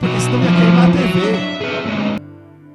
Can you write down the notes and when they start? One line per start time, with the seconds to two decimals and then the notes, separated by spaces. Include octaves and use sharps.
0.03 B2 F#3
0.42 F3 E4
0.97 F#3
1.34 E5
1.61 G#4 B4
1.86 D2 G#3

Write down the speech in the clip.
porque senão ia queimar a TV.